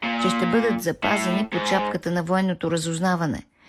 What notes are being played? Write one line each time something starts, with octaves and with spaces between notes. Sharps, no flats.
A#2
A2
G#2